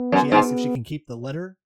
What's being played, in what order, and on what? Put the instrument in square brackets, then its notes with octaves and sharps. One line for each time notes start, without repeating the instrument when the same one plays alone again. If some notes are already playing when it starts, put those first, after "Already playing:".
Already playing: [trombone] B3
[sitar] F#2
G#2